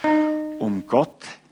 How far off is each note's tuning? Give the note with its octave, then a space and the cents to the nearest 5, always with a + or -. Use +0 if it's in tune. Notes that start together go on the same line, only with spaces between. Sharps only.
D#4 -25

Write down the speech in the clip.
Um Gott